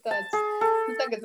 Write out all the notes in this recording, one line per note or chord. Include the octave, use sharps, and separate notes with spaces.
A5
G#4
A4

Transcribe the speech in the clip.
tāds, nu, tagad